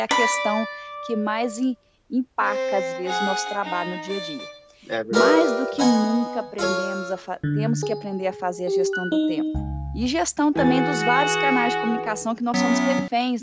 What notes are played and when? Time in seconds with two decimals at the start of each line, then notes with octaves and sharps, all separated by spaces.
0.11 D5 B5
2.39 C4 C5
3.07 G#4 F#5
3.63 D#4
4.08 D5
5.13 F4 G4 A#4 B4 D5 E5
5.79 B3 D#4 F#5 G#5 C6
6.59 F4 A4 C#5
7.44 D3
7.83 G#4
8.67 G4
8.93 F#6
9.12 D#4
9.55 C#2
10.56 E3 F#4 G#4 G#5 A6
12.54 A2 F#3 B3 C#4 B6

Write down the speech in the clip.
é a questão que mais empaca, às vezes, nosso trabalho no dia a dia. É Mais do que nunca aprendemos a temos que aprender a fazer a gestão do tempo. E gestão também dos vários canais de comunicação que nós somos reféns